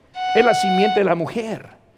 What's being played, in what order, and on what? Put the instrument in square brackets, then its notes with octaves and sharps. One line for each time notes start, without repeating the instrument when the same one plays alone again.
[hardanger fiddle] F#5